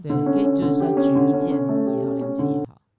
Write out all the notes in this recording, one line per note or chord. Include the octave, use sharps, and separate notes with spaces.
D3
C#4
C#4
D3
G4
C#4
D3
C#4
C#4
A3
G4
C#4
C#4
D3